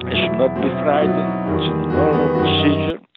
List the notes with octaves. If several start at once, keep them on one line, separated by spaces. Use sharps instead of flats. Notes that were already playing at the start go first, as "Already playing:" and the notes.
Already playing: E2 B2 F#3
E2 B2 F#3 E4
B2 F#3 C4
E4
F#4
D#4
B2 F#3 E4
E2 D#3 G3
E2 D#3 G3 F#4
B3
F#2 D#3 G3 F#4
D#5